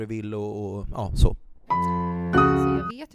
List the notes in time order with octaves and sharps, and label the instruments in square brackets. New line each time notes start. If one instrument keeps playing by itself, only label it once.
[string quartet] F2 [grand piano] B5
[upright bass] C#2 [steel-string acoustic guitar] C#3 F#4 [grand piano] D#6 F#6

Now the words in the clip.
du vill och, och ja, så? Alltså jag vet